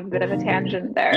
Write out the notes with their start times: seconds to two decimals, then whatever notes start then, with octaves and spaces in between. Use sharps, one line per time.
0.13 C3 A#4
0.31 D#3 F#3 A#3
0.50 C3 A4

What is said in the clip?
bit of a tangent there.